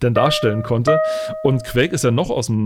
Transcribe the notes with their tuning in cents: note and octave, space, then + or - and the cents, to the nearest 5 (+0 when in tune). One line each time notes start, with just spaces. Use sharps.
D#5 -45
D#5 +20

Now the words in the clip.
denn darstellen konnte. Und Quake ist ja noch aus,